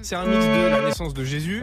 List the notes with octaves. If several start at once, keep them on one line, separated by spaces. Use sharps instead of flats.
A3 C#5